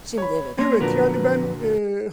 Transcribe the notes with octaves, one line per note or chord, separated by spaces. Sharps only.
C#5 B5
A#3 C#4 C#5 C6 A#6
F2 A#2 D3 F#3 B4 A#5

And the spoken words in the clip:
Şimdi evet. evet yani ben e,